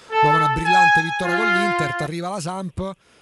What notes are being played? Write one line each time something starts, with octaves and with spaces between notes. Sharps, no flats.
A4
G#5
F4